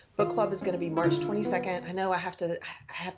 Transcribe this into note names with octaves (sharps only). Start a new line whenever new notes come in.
D#3 F4
G#3 C#4
E4
D3 F4
F#3 B3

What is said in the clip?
book club is going to be march 22nd i know i have to i have